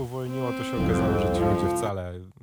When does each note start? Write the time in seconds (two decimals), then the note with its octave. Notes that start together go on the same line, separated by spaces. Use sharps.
0.29 C4
0.77 C2 F2
1.34 F3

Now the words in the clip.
uwolniło, to się okazało, że ci ludzie wcale